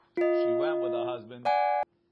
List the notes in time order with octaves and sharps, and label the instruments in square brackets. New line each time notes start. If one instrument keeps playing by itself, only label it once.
[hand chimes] F4 D#5
D5 F#5 G#5